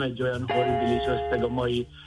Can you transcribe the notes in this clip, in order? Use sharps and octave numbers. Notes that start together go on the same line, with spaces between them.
G#4 F5